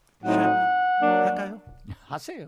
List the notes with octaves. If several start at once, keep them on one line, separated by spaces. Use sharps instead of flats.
A2 F#3 C4 D#4 F#5
F#3 A#3 D4